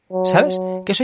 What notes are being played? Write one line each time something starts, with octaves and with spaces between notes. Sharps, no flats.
F#3
F#3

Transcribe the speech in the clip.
¿sabes? Que eso